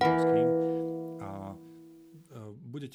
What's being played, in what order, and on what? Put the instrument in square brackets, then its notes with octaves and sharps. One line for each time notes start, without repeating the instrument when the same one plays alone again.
[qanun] E3 A#3 A#4 [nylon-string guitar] B4 [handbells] F#5